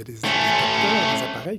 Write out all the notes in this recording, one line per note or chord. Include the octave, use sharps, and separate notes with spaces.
A3 C#4